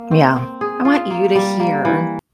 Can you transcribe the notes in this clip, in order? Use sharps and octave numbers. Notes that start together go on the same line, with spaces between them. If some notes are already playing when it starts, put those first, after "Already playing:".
Already playing: A#3
C4
C4
G#4
F4
A#3
G3
A#3
E3